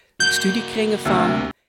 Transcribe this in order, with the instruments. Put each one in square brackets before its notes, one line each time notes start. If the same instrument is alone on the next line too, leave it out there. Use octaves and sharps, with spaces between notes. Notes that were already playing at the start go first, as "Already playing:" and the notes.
[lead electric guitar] A#3 F#4 [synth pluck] G6
[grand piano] D2 C3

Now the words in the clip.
studiekringen van.